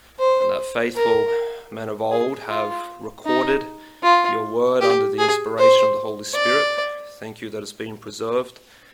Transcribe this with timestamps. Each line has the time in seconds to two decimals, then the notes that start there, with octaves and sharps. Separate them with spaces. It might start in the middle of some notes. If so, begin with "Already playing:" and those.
0.19 C5
0.96 A#4
2.11 G#4
2.49 F4
3.26 D#4
4.03 F4
4.81 G4
5.19 G#4
5.58 C5
6.34 D5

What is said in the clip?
and that faithful men of old have recorded your word under the inspiration of the Holy Spirit. Thank you that it's been preserved.